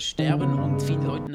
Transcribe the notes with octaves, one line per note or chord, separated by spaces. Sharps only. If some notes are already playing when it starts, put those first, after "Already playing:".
D#3
D3
C#3 B3
G2
G#3
D#3
B3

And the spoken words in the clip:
sterben und vielen Leuten